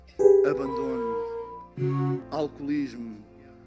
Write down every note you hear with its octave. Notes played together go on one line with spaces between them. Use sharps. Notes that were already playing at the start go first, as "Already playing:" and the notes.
G4 G#4 B4
A#4 B5
C#3 F#4